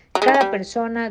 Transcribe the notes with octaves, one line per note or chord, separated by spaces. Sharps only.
F#3
G#3
D#3
C#4
G3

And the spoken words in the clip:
Cada persona